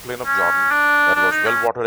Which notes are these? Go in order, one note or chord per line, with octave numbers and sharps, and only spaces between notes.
C#4
D4
D4
D#4
C#4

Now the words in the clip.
plain of Jordan, that was well watered